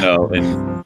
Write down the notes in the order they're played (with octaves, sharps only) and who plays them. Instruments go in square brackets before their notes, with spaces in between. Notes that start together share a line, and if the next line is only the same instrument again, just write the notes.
[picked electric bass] A2
G2
[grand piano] C2 C3 F3 C4 [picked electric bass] F2
[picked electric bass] G2
[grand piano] F3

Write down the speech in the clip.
you know, and